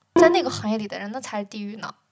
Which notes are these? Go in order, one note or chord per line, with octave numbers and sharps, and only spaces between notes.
E4 F4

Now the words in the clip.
在那个行业里的人，那才是地狱呢。